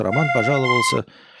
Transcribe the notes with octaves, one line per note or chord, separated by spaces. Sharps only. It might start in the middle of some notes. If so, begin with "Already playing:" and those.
F5
C6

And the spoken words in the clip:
Роман пожаловался,